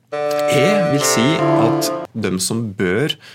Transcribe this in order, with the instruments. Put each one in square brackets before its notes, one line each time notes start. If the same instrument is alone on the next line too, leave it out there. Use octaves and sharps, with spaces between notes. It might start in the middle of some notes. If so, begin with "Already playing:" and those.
[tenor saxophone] D3
C3
[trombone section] D3 E4 [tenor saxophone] F3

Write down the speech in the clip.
Jeg vil si at de som bør,